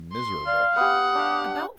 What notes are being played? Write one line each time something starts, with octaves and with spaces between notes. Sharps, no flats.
C6
D5 F5
B3 G4 F#5 D#6
D4 G4 F5